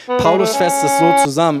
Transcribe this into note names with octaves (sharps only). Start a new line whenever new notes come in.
B3
G#3
A3
C#4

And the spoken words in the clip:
Paulus fasst es so zusammen